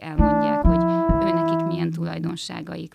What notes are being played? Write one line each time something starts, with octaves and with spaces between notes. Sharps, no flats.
A3 D4
F3 E4
E3